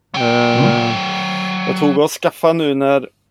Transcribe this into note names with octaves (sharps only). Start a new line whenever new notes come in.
F#3 G5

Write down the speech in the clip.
Eh, Mm. Jag tog och skaffade nu när